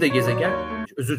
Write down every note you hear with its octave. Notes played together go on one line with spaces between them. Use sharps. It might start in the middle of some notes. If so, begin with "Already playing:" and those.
Already playing: D3
C#5
F#3
D5
D#2 C#5
A3